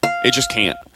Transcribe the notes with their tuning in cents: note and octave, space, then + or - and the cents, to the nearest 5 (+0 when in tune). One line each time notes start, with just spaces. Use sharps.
F5 -5